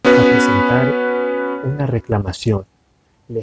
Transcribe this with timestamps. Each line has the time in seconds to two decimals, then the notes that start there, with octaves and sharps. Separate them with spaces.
0.05 B3 C#4 F#4 B4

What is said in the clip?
a presentar una reclamación,